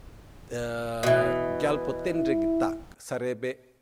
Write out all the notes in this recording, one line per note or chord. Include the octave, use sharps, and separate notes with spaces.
B2 E3
E4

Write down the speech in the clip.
eh, Gyalpotendrigtak sarebbe